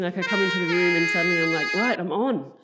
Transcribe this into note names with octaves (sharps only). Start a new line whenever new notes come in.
C5
A#4
A#4
G#4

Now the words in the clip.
Like I come into the room and suddenly I'm like, right, I'm on.